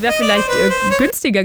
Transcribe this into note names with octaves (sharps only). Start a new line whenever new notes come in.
D#5
D5
C5
B4
C5
C#5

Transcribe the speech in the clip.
wäre vielleicht äh, günstiger